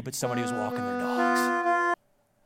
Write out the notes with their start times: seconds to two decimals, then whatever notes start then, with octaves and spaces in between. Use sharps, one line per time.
0.22 B3
0.70 B3
1.17 F4
1.65 F4